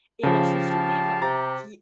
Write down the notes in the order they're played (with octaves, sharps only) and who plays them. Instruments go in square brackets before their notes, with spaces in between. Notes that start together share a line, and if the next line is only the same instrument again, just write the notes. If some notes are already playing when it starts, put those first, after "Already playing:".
[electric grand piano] C#3 F3 [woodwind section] G4 F5 A5
[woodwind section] C3 G4 [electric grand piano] A#5 A6